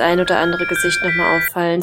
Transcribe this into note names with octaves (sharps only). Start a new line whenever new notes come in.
F6
G#6
F6
D7
G6
D7
B6
B6